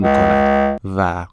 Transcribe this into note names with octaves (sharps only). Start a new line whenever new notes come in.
C#2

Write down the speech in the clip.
می‌کنن. و